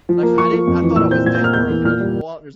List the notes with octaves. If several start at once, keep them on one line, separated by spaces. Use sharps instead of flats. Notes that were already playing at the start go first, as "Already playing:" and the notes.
F3
A#3
F3 C#6
F3
F2
E3
A#2 E6
C4 G6
A#2 G#6
G6
A#3 F6
E2 G6
E3
A#2 F6
G3